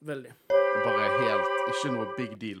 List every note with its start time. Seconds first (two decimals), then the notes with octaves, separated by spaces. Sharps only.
0.50 G4 C5 C#5 B5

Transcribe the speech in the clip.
Veldig. Bare helt Ikke noe big deal.